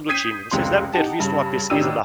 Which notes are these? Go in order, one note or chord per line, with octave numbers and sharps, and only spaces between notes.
D#6 G6 G#6 B6 C7 D#7
F1 C#2 C3 C6
D#4 G4 F#5 A5
G2 C#3
A1 D#3 D4 G4 E6 D#7